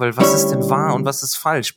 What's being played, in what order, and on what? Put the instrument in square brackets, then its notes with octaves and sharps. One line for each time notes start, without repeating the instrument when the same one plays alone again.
[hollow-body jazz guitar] D2 G3 C#4 E4 C#5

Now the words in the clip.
Weil was ist denn wahr und was ist falsch?